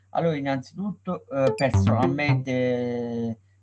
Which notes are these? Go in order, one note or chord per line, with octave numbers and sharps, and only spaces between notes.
A4
D7
G2
A2
F3
C3